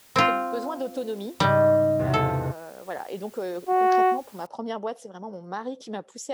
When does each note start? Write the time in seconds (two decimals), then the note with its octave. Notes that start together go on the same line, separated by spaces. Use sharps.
0.16 C4 F4
1.40 G#2 C#3 G3 D#5
1.99 E2 C3
2.14 A4
3.69 F#4